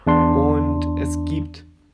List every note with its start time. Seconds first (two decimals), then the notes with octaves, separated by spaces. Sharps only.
0.07 E2 D4 C6